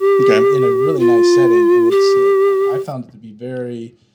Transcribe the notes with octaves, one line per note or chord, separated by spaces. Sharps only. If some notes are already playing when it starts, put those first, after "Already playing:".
Already playing: G4
F4
G4